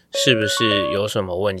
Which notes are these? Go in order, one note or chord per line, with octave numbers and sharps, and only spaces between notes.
C#5
F#6
C#6
D5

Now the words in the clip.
是不是有什么问题？